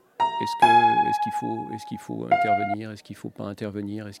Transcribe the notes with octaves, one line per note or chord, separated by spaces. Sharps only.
A#5
G#5
F5